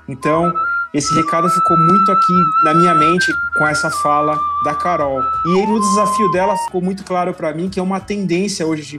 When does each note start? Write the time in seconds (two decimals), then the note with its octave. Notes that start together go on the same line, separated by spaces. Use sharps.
0.23 C6
0.43 E6
0.55 E6
0.64 F6
1.05 E6
1.25 D6
1.46 E6
3.18 G6
3.31 F6
3.52 F6
3.72 F6
3.93 D6
5.16 E6
5.47 D6
5.56 G5
5.63 A5
5.70 A#5
5.78 C6
6.40 A#5